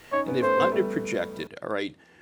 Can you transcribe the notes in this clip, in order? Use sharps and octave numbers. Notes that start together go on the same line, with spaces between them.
C#4 D#4 C#5
B3 C#4
A3 B3 C5
A3 B3
G3 A3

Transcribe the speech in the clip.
and they've underprojected, all right,